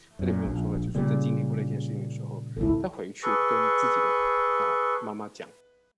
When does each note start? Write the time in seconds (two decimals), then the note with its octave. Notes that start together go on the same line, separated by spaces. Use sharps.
0.19 F#2 A#2
0.45 A#1
0.95 A#2 C#3 G3
2.57 G#1 C#2 E4 A4
3.23 G#4 A4 B4 C#6